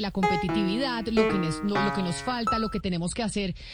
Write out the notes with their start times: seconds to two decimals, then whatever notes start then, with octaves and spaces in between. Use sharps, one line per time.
0.23 G#4
0.49 E3
1.17 A3
1.29 D#3
1.75 C#3
2.47 E6